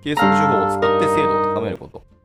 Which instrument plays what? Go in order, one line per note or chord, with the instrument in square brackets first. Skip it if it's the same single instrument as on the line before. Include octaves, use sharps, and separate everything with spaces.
[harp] G2 F5 A#5 [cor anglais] A4
[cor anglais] D#4 [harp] A#4